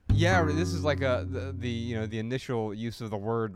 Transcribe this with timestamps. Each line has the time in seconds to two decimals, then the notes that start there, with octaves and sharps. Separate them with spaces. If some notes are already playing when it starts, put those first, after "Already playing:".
0.09 G#2
0.31 F#2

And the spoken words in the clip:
Yeah, this is like a the, the you know the initial use of the word